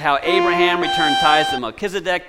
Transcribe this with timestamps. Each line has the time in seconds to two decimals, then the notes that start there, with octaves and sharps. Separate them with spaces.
0.25 F4
0.84 G5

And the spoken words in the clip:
how Abraham returned tithes to Melchizedek